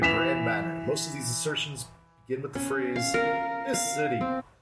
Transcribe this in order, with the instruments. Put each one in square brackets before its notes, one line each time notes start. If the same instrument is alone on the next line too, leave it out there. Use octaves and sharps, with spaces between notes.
[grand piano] E3 B6 E7 F7
[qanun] C#4
F5
A#4
F5
C4